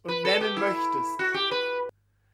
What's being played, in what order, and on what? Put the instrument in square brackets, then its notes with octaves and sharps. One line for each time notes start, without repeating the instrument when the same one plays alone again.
[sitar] B4
A4
G4
E4
F#4
G4
B4